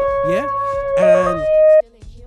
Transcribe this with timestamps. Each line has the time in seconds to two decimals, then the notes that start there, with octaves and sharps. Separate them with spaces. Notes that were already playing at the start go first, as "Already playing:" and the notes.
Already playing: C#5
1.02 D#5
1.15 C#5
1.26 D#5